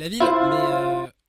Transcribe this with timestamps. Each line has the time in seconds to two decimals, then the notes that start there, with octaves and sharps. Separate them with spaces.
0.20 E4 F4 C5